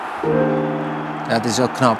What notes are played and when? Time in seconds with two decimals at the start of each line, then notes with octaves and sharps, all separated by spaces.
0.23 D#3 A#3 D4 A#4
0.32 C5
0.41 G4 A#4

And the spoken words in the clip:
Ja, het is wel knap.